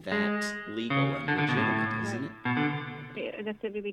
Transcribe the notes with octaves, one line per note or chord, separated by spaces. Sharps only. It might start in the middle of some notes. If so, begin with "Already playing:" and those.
G#3
C#3
D3
D3
B2
A2
B2
D3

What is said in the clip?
that legal and legitimate, isn't right. it? That's a really